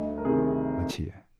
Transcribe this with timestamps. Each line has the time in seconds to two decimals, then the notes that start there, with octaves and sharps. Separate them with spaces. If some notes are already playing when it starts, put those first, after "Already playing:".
Already playing: D2 D#5
0.18 A#4
0.25 C3 D#3 G#4